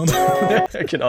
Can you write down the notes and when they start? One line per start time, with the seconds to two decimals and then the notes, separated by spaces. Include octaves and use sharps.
0.07 B2
0.12 C#3 F#4
0.35 F#4
0.45 B2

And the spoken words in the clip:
Und genau.